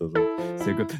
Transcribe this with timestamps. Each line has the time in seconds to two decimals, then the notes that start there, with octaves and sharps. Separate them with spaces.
0.15 E4 A4
0.38 F3
0.61 E4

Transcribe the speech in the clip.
Also. Sehr gut.